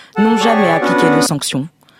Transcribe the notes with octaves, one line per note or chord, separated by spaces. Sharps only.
A4 F#5 A5
G4 G#4 C#5 D5 G#5 C#6
B3 C#4 D4 F#4 B4 F#5